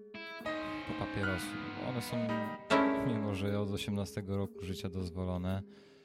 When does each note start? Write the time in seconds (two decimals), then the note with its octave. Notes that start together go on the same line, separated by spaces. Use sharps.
0.15 E4
0.46 C#4 D#4 C5 D#5
0.87 D#4
1.23 B3 F4 F6 F#6
2.10 D#5
2.29 G3 D#4
2.70 G#3 A3 C#4 D4 E4 A#4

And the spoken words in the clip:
po papierosy, no bo one są, mimo że od 18 roku życia dozwolone,